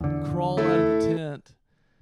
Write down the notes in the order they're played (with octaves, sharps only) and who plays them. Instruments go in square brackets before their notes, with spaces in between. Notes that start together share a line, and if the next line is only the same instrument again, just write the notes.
[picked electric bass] E2 D3
[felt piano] A3 E4 A4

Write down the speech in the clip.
crawl out of the tent,